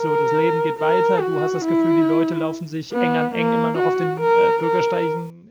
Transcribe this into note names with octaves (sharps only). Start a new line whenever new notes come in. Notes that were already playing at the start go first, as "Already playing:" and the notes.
Already playing: A#4
A#4
F#4
E4
B3
A#3
F#4
A#4
A#4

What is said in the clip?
so, das Leben geht weiter, du hast das Gefühl, die Leute laufen sich eng an eng immer noch auf den äh, Bürgersteigen